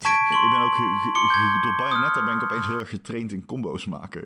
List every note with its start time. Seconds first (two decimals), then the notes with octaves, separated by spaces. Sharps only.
0.05 A5 C#6 G#6 B6 D7
0.32 C6 C#6 F#7
1.15 C6 D6 C#7 G7
1.30 G6 G#6
1.91 D#6 F6